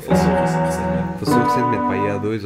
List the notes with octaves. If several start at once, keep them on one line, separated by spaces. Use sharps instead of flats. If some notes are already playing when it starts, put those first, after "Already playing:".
E2 F#3
D3 B3